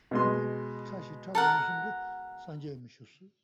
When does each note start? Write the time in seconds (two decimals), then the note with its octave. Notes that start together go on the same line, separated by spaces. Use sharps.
0.11 B2 G#3 C6
1.35 A4 A#4 F#5